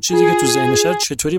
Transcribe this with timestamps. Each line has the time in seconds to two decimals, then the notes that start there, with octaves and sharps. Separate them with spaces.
0.13 F4 G#4